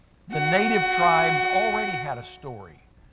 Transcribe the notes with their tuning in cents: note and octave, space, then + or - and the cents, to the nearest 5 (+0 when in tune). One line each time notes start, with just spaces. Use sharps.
F#4 -15 F#5 +25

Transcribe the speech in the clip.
the native tribes already had a story